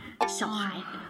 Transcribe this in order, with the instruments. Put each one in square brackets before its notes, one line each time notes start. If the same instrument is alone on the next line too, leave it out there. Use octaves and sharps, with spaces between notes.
[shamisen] G3 F4 A5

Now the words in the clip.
小孩